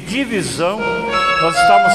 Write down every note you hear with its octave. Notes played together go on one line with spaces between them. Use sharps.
A#4
C#5 E6
F5